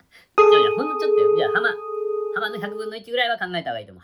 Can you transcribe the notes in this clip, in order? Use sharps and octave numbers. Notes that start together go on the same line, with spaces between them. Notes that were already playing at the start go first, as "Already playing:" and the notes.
G#4 A4 D#6